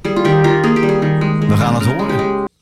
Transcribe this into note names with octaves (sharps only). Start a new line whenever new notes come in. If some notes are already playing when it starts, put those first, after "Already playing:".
G3 G#4
F4
D#3 G4
D#3 F4
A#3 G#4
G4
G3
G#4
D#3
G#3
G#3
C#3
C#3 A#4
G#3
G4
G#3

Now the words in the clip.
We gaan het horen.